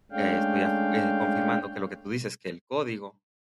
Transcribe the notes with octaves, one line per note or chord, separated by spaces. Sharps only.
G#3 A3 C#4 D4 F5 G5